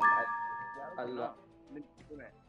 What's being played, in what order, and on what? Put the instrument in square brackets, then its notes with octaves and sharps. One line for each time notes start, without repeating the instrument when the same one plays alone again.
[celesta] A#5 D6 G#6 A6